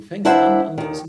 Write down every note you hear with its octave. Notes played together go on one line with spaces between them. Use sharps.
D#2 D4 E4 C5 E5 F#5
D#2 D#3